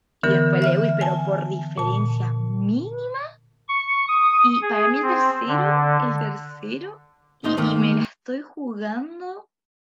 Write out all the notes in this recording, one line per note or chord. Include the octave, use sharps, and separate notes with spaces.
D3 E3 B3 A#4
E5 F6
G#5 A5
A#2 A5
C#6
D#6
G#4
C4
D3
D2 G#2 D#4 C6
D#3 A3 A#3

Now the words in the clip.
y después Lewis, pero por diferencia mínima. Y para mí el tercero, el tercero, y, y me la estoy jugando